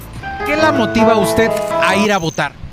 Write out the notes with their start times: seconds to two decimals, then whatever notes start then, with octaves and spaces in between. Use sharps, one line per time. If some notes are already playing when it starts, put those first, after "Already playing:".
0.23 G5
0.40 G#4
0.58 A2
0.75 F#5
0.98 A3
1.22 E3
1.46 G#3
1.70 E4
1.91 G2